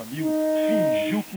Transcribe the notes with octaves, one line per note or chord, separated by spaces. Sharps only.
D#4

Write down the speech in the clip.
amigo. Fingiu que